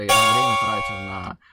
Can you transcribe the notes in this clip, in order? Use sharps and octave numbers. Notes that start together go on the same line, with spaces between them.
C#5 F5 G5 C#6 D6